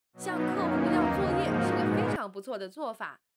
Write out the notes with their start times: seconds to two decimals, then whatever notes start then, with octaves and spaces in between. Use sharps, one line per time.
0.13 B2 F#3 B3 D#4
0.43 F#2 D#3 A#3 C#4
0.73 D#2 D#3 A#3 D#4
1.04 D#2 C#3 F3
1.35 G#2 F3 A#3 D#4 F#4
1.65 A#2 G#3 B3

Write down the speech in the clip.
向客户要作业是个非常不错的做法。